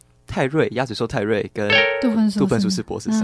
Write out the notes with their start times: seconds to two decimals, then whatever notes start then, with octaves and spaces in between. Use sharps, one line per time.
1.70 A4
1.73 C#5
1.75 G5
1.78 A#4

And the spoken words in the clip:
泰瑞鸭嘴兽泰瑞跟杜芬舒杜芬舒斯斯博士上。